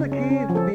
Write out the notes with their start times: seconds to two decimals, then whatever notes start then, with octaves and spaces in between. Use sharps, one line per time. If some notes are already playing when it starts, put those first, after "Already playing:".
Already playing: C#3
0.12 C#4
0.30 C#4
0.49 F3
0.55 A4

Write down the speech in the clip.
the keys to be